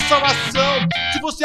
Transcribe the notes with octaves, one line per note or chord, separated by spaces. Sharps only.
D4 F#4
C#3 A#3
F3 G4
F5 G5